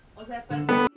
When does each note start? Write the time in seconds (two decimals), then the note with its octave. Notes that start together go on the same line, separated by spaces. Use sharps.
0.50 D3
0.69 B3 A4 D5 G5